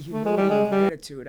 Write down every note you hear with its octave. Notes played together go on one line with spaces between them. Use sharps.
A3
G#3
G3
G#3
G3